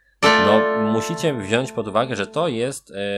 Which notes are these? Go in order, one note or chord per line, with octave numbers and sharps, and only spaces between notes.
A3 F4 A4 D5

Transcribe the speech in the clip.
no musicie wziąć pod uwagę, że to jest y,